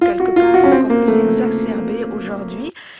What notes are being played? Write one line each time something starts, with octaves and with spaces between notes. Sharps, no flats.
F4
F#4
F4
F#4
C#4
C4
A#3
A3